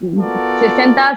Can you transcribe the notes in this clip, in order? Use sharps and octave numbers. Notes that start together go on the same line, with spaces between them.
B3 F4 F#4 A4 A#4 D5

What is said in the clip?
60,